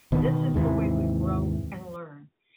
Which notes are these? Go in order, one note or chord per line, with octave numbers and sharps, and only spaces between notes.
B2 D#3 B3
D#2 G#2 C3 E3